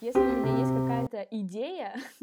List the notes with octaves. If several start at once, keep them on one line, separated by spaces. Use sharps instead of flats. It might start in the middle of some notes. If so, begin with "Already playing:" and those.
C4 G4
C3